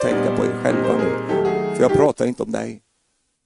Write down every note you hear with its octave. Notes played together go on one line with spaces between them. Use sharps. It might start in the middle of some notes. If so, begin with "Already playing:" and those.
Already playing: C5 D5
A#2 G3 B3 D#4
A#2 G3 C4 D#4
A#4 C5
G#4 A#4
D#3 F#3 A3 G4 A4
F#4 G#4
D#3 G4